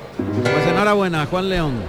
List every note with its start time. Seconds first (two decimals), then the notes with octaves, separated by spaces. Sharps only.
0.19 G2
0.27 G#2
0.36 B2
0.45 C3 D#3 B3 D4